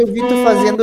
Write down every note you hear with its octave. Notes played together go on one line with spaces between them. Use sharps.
B3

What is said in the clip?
eu vi tu fazendo